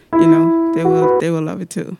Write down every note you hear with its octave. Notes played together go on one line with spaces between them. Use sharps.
E4
F#4
B4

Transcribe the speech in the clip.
you know, they will they will love it too.